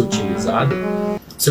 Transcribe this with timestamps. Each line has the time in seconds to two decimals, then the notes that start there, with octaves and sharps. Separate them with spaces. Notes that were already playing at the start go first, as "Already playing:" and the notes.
Already playing: G3
0.12 G#2
0.35 A2
0.47 A#2
0.59 E3
0.71 F#3
0.82 G#3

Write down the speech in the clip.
utilizado, você